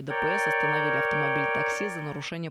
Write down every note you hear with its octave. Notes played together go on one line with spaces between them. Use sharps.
A#4 C#5 D5 G5